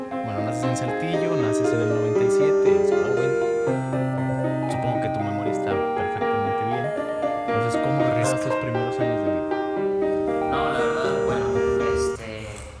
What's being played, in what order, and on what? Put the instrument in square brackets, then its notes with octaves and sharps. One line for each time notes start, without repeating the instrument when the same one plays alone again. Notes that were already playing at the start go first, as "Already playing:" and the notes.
Already playing: [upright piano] C4 G#4
[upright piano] C4 [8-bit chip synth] F5
[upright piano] D#4
C4
G#4
[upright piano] D#4 [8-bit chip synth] G4
[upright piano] D#4
[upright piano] F4 [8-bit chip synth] G#4
[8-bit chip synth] A#4
G#4
[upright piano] D4
[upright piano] G3 [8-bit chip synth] G4
[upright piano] D4
[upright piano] G3 [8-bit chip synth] G#4
[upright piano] F4
[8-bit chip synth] G4
G#4
[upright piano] F4 [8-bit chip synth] A#4
[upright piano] F4
[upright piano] C3 [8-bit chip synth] C5
[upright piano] C3 [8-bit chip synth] D5
[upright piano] C3 [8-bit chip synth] D5
[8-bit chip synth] C5
D5
[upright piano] D#4
[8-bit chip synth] G#5
[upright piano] D#4 [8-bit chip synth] G5
[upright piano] D#4
[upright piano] D#4 [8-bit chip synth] F5
[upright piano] G3
[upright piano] A#3 [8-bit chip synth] G5
[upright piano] G#4
[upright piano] A#3 [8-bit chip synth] G5
[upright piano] A#3
[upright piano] G#4 [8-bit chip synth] F5
[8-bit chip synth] D#5
[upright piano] D4 [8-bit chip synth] D5
[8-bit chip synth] D#5
[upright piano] D4 [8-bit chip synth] F5
[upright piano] A#3
D#4
D#4
C5
C5
G4
D#4
D#4
G4
G3
D#4
[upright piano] A#3 [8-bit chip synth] F5
[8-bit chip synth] G5
[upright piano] A#3 [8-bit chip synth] F5
[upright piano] A#3 [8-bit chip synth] A#4
[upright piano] G3
[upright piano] A#2 [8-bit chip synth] G4
[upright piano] A#3
[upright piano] A#3 [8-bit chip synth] G4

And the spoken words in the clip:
bueno, naces en Saltillo, naces en el 97, eres joven. Eh, supongo que tu memoria está perfectamente bien. Entonces, ¿cómo recuerdas Fresca. tus primeros años de vida? No, la verdad, bueno, este,